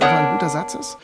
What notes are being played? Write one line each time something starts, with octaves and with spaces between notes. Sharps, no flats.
B3 D4 A#4 C#5 F#5